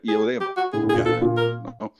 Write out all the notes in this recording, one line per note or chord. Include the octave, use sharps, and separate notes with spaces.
G#4
G4
F#4
A2 G#4
A2
G#4
A#2
A#2 A4
A#2
A#4